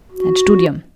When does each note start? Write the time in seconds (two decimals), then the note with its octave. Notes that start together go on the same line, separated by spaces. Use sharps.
0.12 F#4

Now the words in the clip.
Dein Studium,